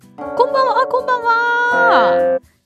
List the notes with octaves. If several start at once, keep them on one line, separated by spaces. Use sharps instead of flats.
D3 C#4
C3 F3